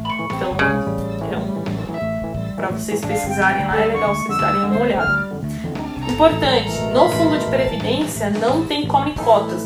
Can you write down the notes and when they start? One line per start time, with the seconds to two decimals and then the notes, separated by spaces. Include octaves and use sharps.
0.05 B5 C#6
0.59 C#3
1.94 E5
3.10 F5
3.30 G5
3.73 A4
3.94 C#6
4.30 E6
4.70 C5
4.99 F6
6.01 A4 A#5
6.65 B2 A3 A#4
6.93 B5 C6
7.57 A5